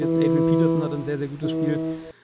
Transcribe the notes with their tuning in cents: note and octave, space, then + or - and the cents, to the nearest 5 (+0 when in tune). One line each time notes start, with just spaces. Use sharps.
E3 -5
E3 -40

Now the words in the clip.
Jetzt Adrian Peterson hat ein sehr, sehr gutes Spiel.